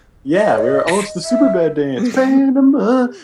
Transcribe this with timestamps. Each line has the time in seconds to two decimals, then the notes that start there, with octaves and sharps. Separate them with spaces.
0.35 D#5
0.50 C#5
0.64 D#5
1.24 E5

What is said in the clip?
Yeah, we were. Oh, it's the Superbad dance, Panama,